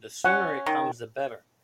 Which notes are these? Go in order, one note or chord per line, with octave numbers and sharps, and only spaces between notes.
C#4 F#5
D#3